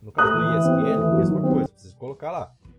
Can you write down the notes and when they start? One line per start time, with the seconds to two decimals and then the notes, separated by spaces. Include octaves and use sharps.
0.18 A3 D#6 F#6
0.33 E3
0.49 E3
0.65 C4
0.81 A3
0.96 E3
1.12 F#3
1.29 D#3
1.44 C4